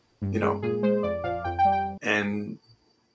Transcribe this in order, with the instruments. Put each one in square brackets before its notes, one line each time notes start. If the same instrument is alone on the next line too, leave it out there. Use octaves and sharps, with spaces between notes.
[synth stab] G2
G#3
A#2 G#4
G#3 C5
F2 D5
F3 F5
F2 G5
G5
G3
G5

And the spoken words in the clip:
you know, and